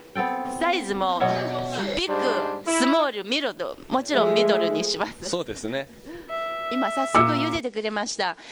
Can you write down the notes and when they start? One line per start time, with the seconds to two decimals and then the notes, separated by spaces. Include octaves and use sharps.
0.15 B3 C4 A4 G5
1.20 B2 F#3 C#5 E5
2.08 G#2 G3 D4 C5
2.66 E4
4.14 F3 G#3 A3 E5
6.29 E5
7.15 A#2 D6 E6 C#7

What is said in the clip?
サイズもビッグ、スモール、ミドル、もちろんミドルにします。そうですね。今早速茹でてくれました。